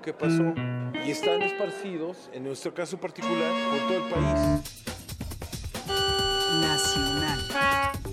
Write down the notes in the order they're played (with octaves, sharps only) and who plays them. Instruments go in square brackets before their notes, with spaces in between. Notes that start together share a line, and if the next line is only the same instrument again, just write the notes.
[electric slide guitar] E3
B2
D#4
G#4
G4
[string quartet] A#3 C#5
[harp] D2
[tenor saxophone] G4 [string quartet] F#6
[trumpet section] C#4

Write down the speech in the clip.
que pasó. Y están esparcidos, en nuestro caso particular, por todo el país. Nacional.